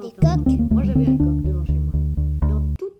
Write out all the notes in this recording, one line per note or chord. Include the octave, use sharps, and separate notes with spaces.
D2 D#3
D4
D2 C4
A#3
D2 A3
G3
D3 C4
C4
D2 D4
D2
D2
D2
D2
D2